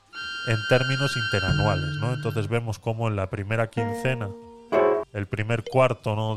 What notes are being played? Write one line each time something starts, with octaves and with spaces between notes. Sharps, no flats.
F6 G6
D3 D#4
A#3
E4 F#4 G#4 C5 C#5 E5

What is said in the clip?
en términos interanuales. ¿no? Entonces vemos como en la primera quincena, el primer cuarto ¿no?